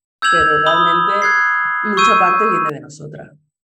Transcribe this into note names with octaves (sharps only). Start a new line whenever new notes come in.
E6 G6 G#6 F7 F#7
B5 D#6 F#7 G7
F#6 G#6 C7
C#6 E6 G6 D#7